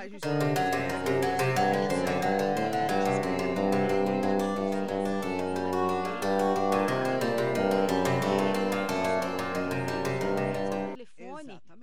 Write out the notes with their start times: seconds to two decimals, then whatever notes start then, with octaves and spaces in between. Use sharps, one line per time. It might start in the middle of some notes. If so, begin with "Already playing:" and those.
0.23 D3 D#3
0.40 C3
0.56 F#2 F#3
0.73 C3
0.90 D#3
1.06 C3
1.22 F#3
1.39 C3
1.56 G2 F#3
1.73 D3
1.89 F#2 C4
2.07 D3
2.22 G2 F#3
2.39 D3
2.56 A2 C4
2.73 D3
2.89 G2 F#3
3.05 C3
3.23 F#2 C4
3.39 C3
3.56 G2 F#3
3.72 C3
3.89 G2 C4
4.06 C3
4.22 G2 F#3
4.39 D4
4.56 G2 A3
4.72 D#3
4.88 G2 F#3
5.05 D4
5.22 F#2 A3
5.39 D#3
5.56 G3
5.73 F#4
5.89 D4
6.05 A#2
6.22 G2 G3
6.39 F#4
6.55 G2 D4
6.72 A#2
6.88 C3 D#3
7.05 C4
7.21 A#2 G3
7.38 C3
7.55 G2 D#3
7.71 C4
7.88 F#2 G3
8.05 C3
8.22 G2 A3
8.39 A#2
8.54 G2 C4
8.72 A#2
8.88 F#2 A3
9.04 A#2
9.22 F#2 C4
9.39 A#2
9.55 F#2 D#3
9.71 C3
9.88 G3
10.05 C3
10.21 G2 D#3
10.37 C3
10.54 G2 G3
10.72 C3